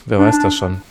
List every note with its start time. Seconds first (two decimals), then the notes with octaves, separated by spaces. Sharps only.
0.19 D4
0.32 D4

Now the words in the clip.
Wer weiß das schon.